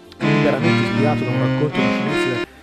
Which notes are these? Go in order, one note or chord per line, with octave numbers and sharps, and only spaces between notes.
D3 G#3 E4
A#2 G3 F4
A#2 D#4
C3
F#3 G#3 C4
D#4 F4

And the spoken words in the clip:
liberamente ispirato da un racconto di Schnitzler